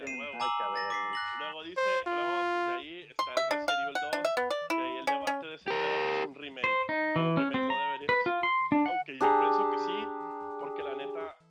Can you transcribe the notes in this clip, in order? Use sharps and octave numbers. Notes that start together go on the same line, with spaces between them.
C7 D#7 E7
G#5 A#5 D6 E6 F#7
A6 A#6
D6 B6 C7
F#6 A#6 F#7
C5
F4
C6
E5
D4
F5
F#5
D4
E5
B3
D5
E4
C#4
C#4
G4 A#4
C5
D#4
E3
C#4
C4
A#5
B4
F4
C6
D4
F#5
D4 G4 G#4 A#5